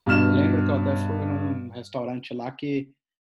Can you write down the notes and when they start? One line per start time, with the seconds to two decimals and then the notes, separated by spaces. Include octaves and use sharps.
0.06 G2 B2 F6 E7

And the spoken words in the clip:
Eu lembro que eu até fui num restaurante lá que